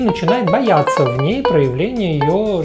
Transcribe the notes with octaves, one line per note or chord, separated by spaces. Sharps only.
A#4
B4
C#5
D5
C#5
C5
C#5
D5
D5
B4
A4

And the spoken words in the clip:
начинает бояться в ней проявления ее